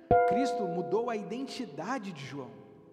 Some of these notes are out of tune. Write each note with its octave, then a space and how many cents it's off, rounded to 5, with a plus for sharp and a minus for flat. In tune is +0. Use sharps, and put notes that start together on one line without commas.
B4 +0 F5 +10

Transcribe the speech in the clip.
Cristo mudou a identidade de João.